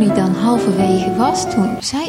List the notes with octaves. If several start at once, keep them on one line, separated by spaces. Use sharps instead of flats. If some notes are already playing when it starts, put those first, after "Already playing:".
Already playing: D#2 D3 G3 C4 D#4
E4 E5
G4 G5
A#1 A2 F3 F#4 F#5
F#4 F#5
F#4 F#5
F4 F5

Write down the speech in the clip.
hij dan halverwege was, toen zei